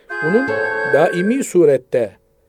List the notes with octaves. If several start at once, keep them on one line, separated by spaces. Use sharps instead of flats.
F4 G#4 G6
E2 C4 C#4 A4 C#5